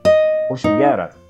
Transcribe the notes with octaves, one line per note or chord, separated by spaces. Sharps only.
D#5
D#4